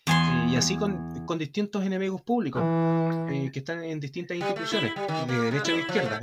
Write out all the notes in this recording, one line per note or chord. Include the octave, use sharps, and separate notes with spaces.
E2 G#5 C6
E3
G3
A3
E4
G3
D#3
A#3
G#3
E4
F3
A3